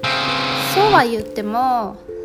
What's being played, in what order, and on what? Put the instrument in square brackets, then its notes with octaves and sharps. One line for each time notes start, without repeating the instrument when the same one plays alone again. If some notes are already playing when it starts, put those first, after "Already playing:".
[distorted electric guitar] C#3 C4